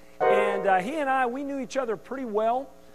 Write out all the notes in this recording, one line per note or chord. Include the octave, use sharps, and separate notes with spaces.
G4 A#4 C5 D#5 F#5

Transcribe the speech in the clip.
And uh, he and I, we knew each other pretty well